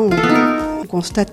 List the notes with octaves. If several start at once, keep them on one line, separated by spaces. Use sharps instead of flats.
F4
A4
B3
D#4
A#4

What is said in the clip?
on, constate